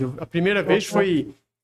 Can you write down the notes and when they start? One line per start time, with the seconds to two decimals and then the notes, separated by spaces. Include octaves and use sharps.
0.65 D#3 F#3
0.91 F3 G#3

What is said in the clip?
Eu- a primeira vez foi.